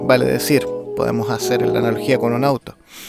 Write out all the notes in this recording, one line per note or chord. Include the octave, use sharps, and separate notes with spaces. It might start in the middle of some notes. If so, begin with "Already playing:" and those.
Already playing: B2 G#3 D4
A#4
B4
G#4
A#2 G#3 D#4 F#4
A#4